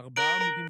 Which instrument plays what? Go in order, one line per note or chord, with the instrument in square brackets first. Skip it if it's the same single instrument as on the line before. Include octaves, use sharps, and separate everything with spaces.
[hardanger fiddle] A#4 [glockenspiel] F#6 A#6 D7 F#7